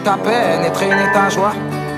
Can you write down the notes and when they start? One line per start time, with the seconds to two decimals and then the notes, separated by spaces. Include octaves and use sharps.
0.17 F#2
0.91 G#3 G5 A5 B5